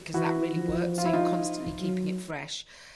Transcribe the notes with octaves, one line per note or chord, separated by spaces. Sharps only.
E3 E4 F#4
F3
F4
E4
D#4 F4
F#3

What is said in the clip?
Because that really worked. So you're constantly keeping it fresh.